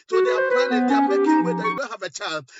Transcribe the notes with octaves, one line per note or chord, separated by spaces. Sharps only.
F#4
B4
C5
B4
B3
C#4
G4
D#4
F3
C#6